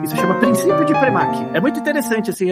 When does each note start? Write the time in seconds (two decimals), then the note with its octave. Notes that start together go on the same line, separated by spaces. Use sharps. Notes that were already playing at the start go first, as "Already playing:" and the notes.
Already playing: D#3
0.11 A#3
0.18 C5
0.31 F#3
0.43 C#5
0.50 C3
0.69 D#3 D5
0.89 D#3
0.94 G#5
1.08 C3
1.20 A5
1.27 A#3
1.47 A#3
1.66 A#3
1.85 A#3
2.04 A#3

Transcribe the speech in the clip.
Isso chama princípio de Premack. É muito interessante, assim.